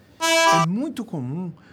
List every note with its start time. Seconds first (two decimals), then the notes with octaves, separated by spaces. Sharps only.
0.22 E4
0.46 G4